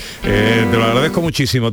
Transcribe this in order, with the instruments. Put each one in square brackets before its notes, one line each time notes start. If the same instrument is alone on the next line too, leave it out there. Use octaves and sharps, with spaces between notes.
[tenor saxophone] A#2 [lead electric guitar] G3 [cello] B3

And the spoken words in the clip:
Eh, te lo agradezco muchísimo.